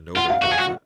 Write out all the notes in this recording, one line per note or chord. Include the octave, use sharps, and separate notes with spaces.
F4 F#5
F5
F#4 F#5
G#4
F#4